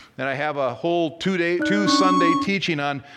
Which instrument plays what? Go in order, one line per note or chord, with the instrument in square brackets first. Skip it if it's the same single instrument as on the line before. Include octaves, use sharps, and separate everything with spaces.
[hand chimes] D#4 D5 F#6
[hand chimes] C#4 D4 [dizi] C#6